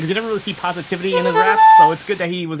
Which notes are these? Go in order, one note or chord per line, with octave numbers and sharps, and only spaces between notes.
B4
B4
A4
A4
A5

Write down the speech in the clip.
Because you never really see positivity in his raps, so it's good that he was